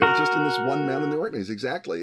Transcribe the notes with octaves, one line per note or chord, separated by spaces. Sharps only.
F#4 A#4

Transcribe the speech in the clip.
Uh, just in this one mound in the Orkneys. Exactly.